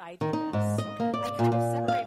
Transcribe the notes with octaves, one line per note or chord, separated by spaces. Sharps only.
D#3
D#4
G#2
D#5
A#3
D5
A#2
A#2
F5